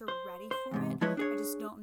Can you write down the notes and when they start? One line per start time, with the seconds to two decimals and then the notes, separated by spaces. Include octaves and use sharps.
0.08 C5
0.51 C5
0.71 E2 G#2 C3
1.01 F3 G#3 E4 B4 C#5 D#5
1.17 D4 G#4 C#5